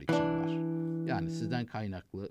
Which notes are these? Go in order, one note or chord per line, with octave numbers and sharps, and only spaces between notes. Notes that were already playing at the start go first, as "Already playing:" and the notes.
E3 D4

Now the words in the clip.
için var. Yani sizden kaynaklı